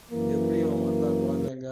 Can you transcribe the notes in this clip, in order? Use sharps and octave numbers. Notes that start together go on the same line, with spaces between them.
F#2 E3 A#3